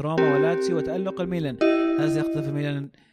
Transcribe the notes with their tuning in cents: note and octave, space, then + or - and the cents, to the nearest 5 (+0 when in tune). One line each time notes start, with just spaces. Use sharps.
C4 +15 G4 -10 A#4 -25
E4 +5 G4 -25 D#5 +0